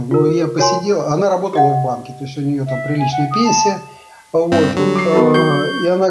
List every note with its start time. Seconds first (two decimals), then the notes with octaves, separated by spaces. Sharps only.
0.11 F4 A#4
0.58 F#4 C#5 G#5 C6
1.53 G4 D#5 F#5
2.66 E5
2.99 G#5
3.12 F#5
3.31 D#6
3.44 A5
4.52 G2 C4
4.77 D3 F#3 G3
4.95 D6 C7
5.13 B3 F#4 A4
5.34 F#3 C#6 G6 C7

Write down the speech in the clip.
ну я посидела, она работала в банке, то есть у нее там приличная пенсия, вот, и она